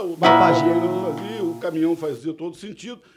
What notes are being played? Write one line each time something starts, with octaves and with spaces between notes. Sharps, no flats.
A#2 E4 F#5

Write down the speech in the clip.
O, Uma o, não fazia, o caminhão fazia todo sentido.